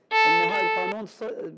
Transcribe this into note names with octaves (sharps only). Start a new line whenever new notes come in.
A4
A4